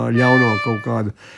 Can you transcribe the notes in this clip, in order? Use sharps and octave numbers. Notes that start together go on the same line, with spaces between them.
D5